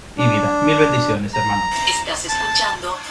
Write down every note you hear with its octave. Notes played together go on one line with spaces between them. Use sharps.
D4
A#5
A5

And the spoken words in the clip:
y Vida. Mil bendiciones, hermano. Estás escuchando